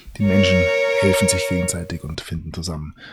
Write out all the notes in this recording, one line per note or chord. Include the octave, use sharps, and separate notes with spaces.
A#4 C#5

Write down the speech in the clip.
Die Menschen helfen sich gegenseitig und finden zusammen.